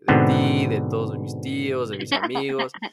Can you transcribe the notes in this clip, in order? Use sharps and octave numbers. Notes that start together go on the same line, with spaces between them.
G#2 B2 D3 B3 C4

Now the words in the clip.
de ti, de todos mis tíos, de mis amigos.